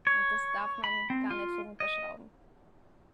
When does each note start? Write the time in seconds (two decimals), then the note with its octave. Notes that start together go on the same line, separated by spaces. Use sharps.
0.07 C#5
0.84 B5
1.10 C4
1.31 F4
1.80 D#5